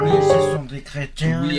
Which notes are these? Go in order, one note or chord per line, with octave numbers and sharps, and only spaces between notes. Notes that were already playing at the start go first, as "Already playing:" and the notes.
Already playing: G2 D3 G#4
G4
C#5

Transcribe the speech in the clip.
Oui, ce sont des chrétiens Oui.